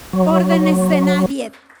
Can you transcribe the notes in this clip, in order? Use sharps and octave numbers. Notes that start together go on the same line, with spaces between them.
F#3